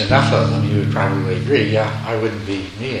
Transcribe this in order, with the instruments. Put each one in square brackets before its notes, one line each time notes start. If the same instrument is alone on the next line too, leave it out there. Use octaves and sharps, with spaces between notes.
[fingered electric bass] A2 D3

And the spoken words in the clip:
enough of them, you would probably agree, yeah, I wouldn't be me